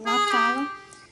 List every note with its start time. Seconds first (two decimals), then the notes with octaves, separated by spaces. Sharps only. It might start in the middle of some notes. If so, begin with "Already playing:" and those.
0.06 G#4
0.26 G#4
0.31 G4